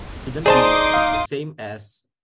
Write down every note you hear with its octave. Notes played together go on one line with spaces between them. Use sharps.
D#4 G#4 C5 D5 A5 C6 D6 D#6
F5